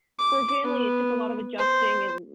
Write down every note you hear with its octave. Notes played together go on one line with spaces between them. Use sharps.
D6
B3
C5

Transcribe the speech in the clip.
for family, it took a lot of adjusting and